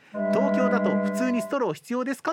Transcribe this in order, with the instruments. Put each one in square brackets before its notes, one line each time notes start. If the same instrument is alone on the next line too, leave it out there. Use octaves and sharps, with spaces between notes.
[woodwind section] G2 G3 G#3 E5